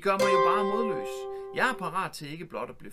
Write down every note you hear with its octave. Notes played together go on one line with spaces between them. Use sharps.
G4 C5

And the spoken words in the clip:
gør mig jo bare modløs. Jeg er parat til ikke blot at blive